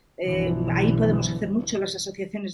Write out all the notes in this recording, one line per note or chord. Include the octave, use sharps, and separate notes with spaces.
B1 G2 B2 D3 E3 F3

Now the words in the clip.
Eh, ahí podemos hacer mucho las asociaciones